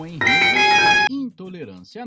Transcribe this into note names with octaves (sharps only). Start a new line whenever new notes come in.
A#6
G5 C7
C#7
G#5 C7
A#6
G6
G#6